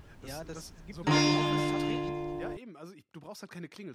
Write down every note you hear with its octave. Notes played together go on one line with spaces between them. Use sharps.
D3 F4